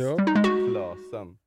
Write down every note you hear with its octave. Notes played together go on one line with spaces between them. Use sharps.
G3
D#4
G#3
F#4